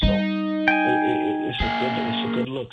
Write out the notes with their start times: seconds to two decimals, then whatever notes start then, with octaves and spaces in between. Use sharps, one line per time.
0.03 G3 B3 D#4
0.68 G5 G#5
1.60 A#3 C4 G#4